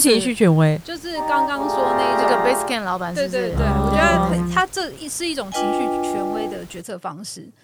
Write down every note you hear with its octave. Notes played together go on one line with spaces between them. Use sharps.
D#4 G4 D5 A#5
A3 F4 G4 G#4 D5 A#5
C#2
F3
D4 F4 B4 D#5 G5 G#5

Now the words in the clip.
情绪权威就是刚刚说那一种那个 Basecamp 老板，是不是？对对对，我觉得他他这一是一种情绪权威的决策方式。